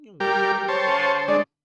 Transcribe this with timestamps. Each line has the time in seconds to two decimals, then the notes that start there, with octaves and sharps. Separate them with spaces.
0.20 G3 G4 A#4
0.68 C5 C#5 A5
1.28 G#3 D4 D5